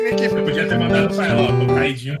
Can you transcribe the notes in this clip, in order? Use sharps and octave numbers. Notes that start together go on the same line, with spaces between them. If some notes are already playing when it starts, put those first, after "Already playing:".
Already playing: A4
G3
G3
G3
A#2
G3
G3
A#2
F#4
B2 G4
E2 G4